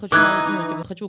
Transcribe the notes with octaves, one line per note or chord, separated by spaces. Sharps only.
E3 D#4 D6 F#6 G#6